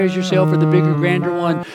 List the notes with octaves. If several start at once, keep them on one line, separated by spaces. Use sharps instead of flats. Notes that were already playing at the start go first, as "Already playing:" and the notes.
Already playing: F#3
D#3
D3
F3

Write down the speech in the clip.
as yourself, or the bigger, grander one